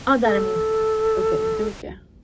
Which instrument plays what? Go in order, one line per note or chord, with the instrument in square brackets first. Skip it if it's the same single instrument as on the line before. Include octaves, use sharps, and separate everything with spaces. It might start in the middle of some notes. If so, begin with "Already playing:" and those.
[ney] A4